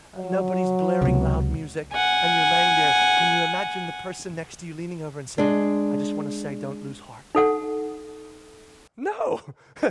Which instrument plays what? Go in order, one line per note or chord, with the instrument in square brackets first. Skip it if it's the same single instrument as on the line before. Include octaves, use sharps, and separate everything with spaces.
[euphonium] F#3
[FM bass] C#2 [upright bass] C3 B3
[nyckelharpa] F#5 G#5
[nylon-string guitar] G#3 D4
[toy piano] D#4 A4 F#5